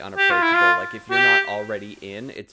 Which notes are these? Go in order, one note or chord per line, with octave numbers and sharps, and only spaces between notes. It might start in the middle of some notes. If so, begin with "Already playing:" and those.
G4
F4
E4
F4
G4